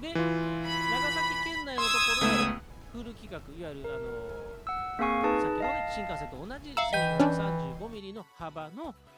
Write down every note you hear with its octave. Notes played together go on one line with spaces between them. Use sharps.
E3 F4
B5
C6 D#6 E6 G#6
C#2 A3 B3
A#4
F#5 E6
A#3 C4 G#4 F5 G#5 C#6
D#4 G#4 B4 A5
D#5 F5 A5
E5 F5 A#5 E6
E3 D#5 G5 G6
C#4 D4